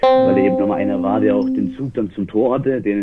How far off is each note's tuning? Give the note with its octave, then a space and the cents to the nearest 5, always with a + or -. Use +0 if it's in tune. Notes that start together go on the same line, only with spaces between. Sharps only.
C4 -5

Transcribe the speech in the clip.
mhm. weil er eben nochmal einer war, der auch den Zug dann zum Tor hatte, den